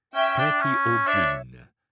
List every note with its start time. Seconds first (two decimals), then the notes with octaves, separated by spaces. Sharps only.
0.14 C#4 E5 G5
0.38 D4
0.61 C#4
1.07 D4 C#5 E5